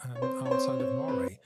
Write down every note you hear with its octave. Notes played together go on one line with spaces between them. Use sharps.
C#5
C4 C5
C#5
C4 C5
C4 C#5
C4 B4